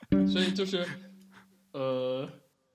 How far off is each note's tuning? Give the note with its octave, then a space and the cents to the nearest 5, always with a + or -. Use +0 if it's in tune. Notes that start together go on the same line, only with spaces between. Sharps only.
G3 -30 D4 -40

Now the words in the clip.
所以就是呃